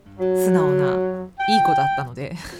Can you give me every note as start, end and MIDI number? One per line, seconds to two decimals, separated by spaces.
0.19 1.22 54
1.38 1.99 79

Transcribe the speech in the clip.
素直ないい子だったので